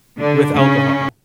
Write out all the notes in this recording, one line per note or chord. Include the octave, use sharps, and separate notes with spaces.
D3 D4
C#3 C#4